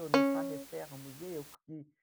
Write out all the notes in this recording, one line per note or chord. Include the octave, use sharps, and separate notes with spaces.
C#4